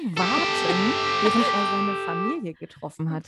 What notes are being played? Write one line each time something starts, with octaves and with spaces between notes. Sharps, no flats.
G4 A4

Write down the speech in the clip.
warten, während er seine Familie getroffen hat.